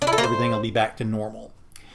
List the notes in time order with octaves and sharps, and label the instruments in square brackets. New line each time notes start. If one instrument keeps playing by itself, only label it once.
[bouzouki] D4
E4
A4
A#3
C5